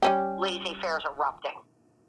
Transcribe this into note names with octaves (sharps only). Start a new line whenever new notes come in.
G3 C#4 G4